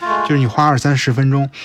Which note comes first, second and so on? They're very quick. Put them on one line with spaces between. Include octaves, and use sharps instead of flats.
F4 A3 G#3